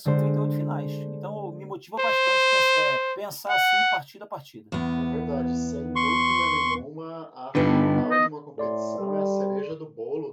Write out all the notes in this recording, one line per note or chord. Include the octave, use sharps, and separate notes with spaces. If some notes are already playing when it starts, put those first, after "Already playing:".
D3 G#3 G4 C5
C5
F#5
E2 B3
C6 C#6
G2 D3 B3 D#4 B4
D#5
A2 A4 D5 C6
G3